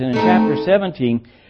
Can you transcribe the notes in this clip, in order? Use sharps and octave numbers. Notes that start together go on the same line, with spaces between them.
A3 C4 D#4